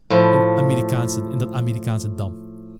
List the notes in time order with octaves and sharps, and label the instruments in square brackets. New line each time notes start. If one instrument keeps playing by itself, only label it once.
[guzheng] A2 F3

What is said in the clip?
in, Amerikaanse, in dat Amerikaanse dam.